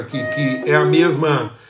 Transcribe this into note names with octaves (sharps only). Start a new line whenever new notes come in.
D#5
F#4
D#4